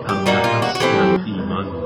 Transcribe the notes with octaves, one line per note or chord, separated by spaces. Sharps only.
G4
A#2 G3 A#3 D#4 F#4
F4
F#4
F#4
E3 A3 C4 E4 G4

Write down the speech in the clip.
هم نفس با ایمان.